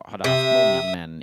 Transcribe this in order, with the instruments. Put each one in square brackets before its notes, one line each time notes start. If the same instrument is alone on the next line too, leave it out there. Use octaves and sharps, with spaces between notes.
[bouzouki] C3 [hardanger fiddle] E5 D#6